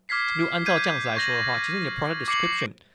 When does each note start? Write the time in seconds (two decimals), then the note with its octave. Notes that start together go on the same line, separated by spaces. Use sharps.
0.09 D6 F6 G#6 B6 C7
0.66 G6 G#6 D#7
1.16 C#6 G6 A#6 F#7
2.28 D6 C7 C#7 F#7